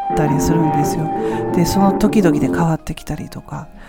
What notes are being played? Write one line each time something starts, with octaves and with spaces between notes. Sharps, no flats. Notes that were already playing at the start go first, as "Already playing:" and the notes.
Already playing: G5
F3 A3
F2 A#5
D3 F3
A#2 G5
G3 C#4
E3 G5
A3 E4
A#2 A5
F3 C#4 F4
C#3 G5
G3 C#4 F4
D3
A3 D4 F4
F2